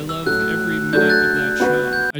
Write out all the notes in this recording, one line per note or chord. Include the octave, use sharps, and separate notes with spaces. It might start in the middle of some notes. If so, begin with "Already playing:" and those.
Already playing: C3 G3 B3
E6
A2 F#3 A3 F#6
F#3 A3 D4 G6
F#6 A6
B3 F#4 B4
G6